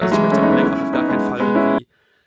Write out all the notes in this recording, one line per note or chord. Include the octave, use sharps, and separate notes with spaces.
F#3 A3
E3 G#3
A3 C#4
B3 D#4
B3 D#4
C#4 E4
B3 D#4
G#3 B3
G#3 B3
C#4 E4